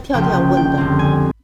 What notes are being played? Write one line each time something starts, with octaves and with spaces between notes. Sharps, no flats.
C#2 C#3 F3 A#3 G5
G5
F2 D3 G3 C4
G#5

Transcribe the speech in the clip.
跳跳问的。